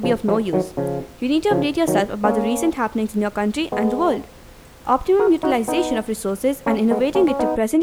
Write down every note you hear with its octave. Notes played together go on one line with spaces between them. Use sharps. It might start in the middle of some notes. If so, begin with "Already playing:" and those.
C#3 F3
F3 G#3
D#3 F#3
C#3 F3
C#3 F3
D#3 F#3
A#3 C#4
G#3 B3
F#4 A#4
D#4 F#4
B3 D#4
A#3 C#4
G#3 B3
A#3 C#4
C#4
B3 D#4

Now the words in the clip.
be of no use. You need to update yourself about the recent happenings in your country and the world. Optimum utilization of resources and innovating it to present,